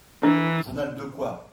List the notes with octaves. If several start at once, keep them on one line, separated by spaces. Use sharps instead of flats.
E3 D4